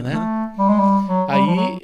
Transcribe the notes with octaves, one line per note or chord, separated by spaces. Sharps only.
A3
G3
G#3
G3
F#3
G3
F3
F#3